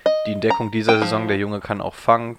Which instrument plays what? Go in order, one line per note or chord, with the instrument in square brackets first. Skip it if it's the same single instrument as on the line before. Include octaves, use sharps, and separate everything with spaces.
[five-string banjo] D#5
A#5
G5
F3